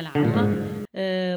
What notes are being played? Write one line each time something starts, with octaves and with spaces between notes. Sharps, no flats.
D3
A#2
G#2